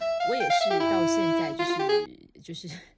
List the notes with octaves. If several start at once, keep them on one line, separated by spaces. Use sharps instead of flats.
E5
F5
G5
F5
E5
G4
E4
F4
F4
G4
G#4